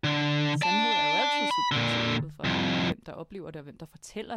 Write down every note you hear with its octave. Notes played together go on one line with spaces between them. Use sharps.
D3
D5 A5
B5
A#2 D3
C2 F2